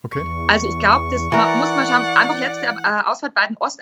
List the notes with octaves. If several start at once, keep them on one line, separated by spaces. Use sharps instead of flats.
E2 C#6
E3 A#4 D5 F#5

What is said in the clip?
Okay. Also ich glaube, das man muss mal schauen, einfach letzte äh, Ausfahrt bei den Ost